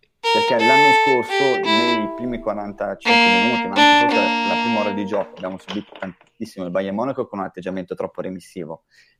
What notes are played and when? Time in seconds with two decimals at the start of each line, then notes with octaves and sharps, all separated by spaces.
0.24 A#4
0.59 A4
1.29 G4
1.65 E4
3.06 A#3
3.76 D4
4.11 A#3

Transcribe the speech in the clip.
perché l'anno scorso nei primi 45 minuti, ma anche forse la prima ora di gioco, abbiamo subito tantissimo il Bayern Monaco con un atteggiamento troppo remissivo.